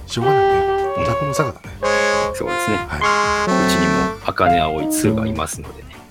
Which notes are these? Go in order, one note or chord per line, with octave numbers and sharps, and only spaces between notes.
G4
C#5
G#3 C5 C#5
F4
G#3 C6 C#6 F6
F#3 A3 C4
F5
D#4
A2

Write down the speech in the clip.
しょうがないね。オタクの差がだね。そうですね。はい。うちにも、茜葵2がいますのでね。